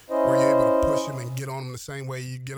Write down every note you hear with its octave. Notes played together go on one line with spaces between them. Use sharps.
C#4 E4 C5 D#5